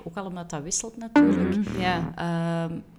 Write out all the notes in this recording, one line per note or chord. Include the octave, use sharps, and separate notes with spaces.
F2 D4
D#1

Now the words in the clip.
Ook al omdat dat wisselt natuurlijk. Mhm,